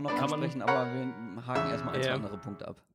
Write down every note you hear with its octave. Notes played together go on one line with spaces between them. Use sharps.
B3 D4 D5
A#4 C#5 F#5 A#5 B5
E2 C#3 E5 E6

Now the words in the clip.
noch ansprechen, man, aber wir haken erstmal ein, zwei andere Punkte ab.